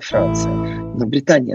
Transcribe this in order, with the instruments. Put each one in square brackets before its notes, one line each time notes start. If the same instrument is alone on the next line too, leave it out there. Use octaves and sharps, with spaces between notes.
[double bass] A1 E4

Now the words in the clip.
Франция. Но Британия